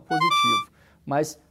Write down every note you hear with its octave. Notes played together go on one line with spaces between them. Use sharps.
F#5
C6
D6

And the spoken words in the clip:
positivo. Mas,